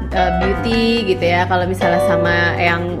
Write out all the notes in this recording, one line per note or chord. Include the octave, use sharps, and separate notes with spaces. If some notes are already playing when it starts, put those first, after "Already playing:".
E5 F#5
F3 A#3 B3
B3
B3 F#4 D5